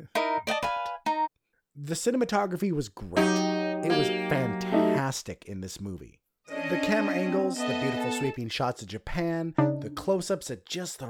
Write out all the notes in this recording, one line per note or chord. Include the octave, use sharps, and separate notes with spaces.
D#4 E4 A#4 D#5
D5 D#5 F#5 A5
B4 F5 G#5
D#4 A#5
F#3 D#4 G4
A#3
A3 D#4
C#4 D4 D#5
C4
B3 A4 D#5 E5
A4
C#3 D4 D#4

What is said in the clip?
but the cinematography was great. It was fantastic in this movie. The camera angles, the beautiful sweeping shots of Japan, the close ups at just the